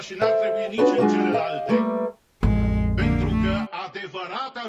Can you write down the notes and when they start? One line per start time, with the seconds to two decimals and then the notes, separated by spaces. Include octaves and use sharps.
0.21 A4 C5 E5 G5
0.78 B3 C#4 D4 F4 F#4 B4
0.98 F#3 G#3 A3 D4 F4 F#4
1.33 G4 D#5 F5
1.69 G3 A3 A#3 B4
2.43 A1 F2 G#3
2.99 D3 A#3
3.29 A3